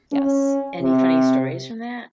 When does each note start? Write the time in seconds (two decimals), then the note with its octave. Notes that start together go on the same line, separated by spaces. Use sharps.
0.13 C#4
0.82 C3